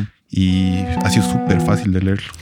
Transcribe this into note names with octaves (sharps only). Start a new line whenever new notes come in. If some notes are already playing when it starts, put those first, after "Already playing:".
B3
F#3 A5
E3 F4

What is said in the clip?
y ha sido súper fácil de leerlo.